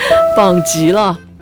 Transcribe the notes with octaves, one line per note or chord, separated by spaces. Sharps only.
E5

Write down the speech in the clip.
棒极了，